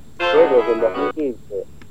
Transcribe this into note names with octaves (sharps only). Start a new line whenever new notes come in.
F4 A4 C5
D2 C#3 F#3 G#3 D4 D#5
E4 G#4
F#2
B2 G3 B3 C#4 F#4